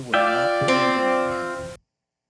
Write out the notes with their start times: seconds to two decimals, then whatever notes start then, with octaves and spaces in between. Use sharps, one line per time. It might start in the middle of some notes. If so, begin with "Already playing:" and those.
0.14 F4 D5 E5 G5
0.68 C4